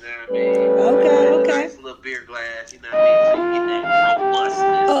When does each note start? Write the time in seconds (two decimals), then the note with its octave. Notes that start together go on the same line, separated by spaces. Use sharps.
0.30 G3 A3 C#4 B4
2.95 D#5
3.38 F4
3.87 F5
4.20 G4
4.57 G4